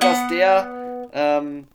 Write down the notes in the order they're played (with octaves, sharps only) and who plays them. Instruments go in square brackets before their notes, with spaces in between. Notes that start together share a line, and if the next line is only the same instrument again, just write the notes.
[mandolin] B3 F#5